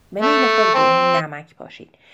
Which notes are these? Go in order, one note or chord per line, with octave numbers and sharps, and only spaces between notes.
A3
C4